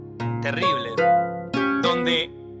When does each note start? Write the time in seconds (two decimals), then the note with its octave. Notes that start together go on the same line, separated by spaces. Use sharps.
0.20 A#2
0.62 C#5
0.97 F3 B4 F5
1.53 C#4 G4
1.84 B3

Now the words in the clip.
terribles donde